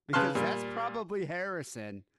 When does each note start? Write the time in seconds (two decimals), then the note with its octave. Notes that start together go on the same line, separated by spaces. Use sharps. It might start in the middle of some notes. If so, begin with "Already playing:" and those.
0.13 C#3 B4 A5 C6 F6
0.35 A#2 G3